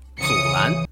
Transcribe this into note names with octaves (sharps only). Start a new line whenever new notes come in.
C#3 E3 D#6 C#7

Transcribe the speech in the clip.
阻拦。